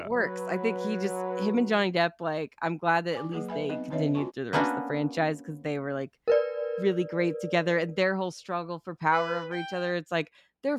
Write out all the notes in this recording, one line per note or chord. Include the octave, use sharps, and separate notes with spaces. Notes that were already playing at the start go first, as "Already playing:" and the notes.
F#3 B4
D5 G#5 D6
F#3 A#3 G#4 B4
B4 E5 G#5 B5
B3 C4 D#4 D#5
C4 D4 B4 C#5 D#5 E5
F4 F#4 G#5 A5 C#6
A#3 B3 C#4 D4 F#4 B4
A#4 B4 D5
B4
G5